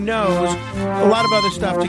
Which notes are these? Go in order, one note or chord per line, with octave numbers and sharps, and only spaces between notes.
F3
G3
C6
F3